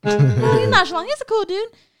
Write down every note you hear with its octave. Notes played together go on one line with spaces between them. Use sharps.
G#3
A3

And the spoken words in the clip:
no, he's not Shalon. He's a cool dude.